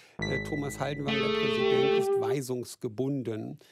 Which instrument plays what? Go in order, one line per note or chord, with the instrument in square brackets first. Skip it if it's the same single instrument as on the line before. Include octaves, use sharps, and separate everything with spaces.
[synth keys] G#1 B6
[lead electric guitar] A3 [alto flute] G#4
[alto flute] G4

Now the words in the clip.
Äh, Thomas Haldenwang, der Präsident, ist weisungsgebunden.